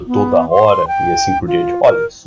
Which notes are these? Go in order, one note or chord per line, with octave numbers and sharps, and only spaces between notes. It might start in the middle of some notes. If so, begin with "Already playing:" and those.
B3
C6
G5
F4
A#4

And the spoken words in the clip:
toda hora e assim por diante. Olha, isso